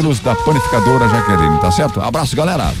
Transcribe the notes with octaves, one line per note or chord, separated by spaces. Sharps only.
A#4
B4
A#4
G#4